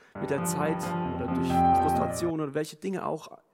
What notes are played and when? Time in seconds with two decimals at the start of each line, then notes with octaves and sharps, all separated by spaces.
0.15 G2
0.38 F3
0.61 G2
0.83 F3
1.05 F2
1.28 C3 F3
1.50 F2 G5
1.64 G5
1.73 C3 F3
1.80 G5
1.94 A#2 D#5
2.10 D5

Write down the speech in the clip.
mit der Zeit oder durch Frustration oder welche Dinge auch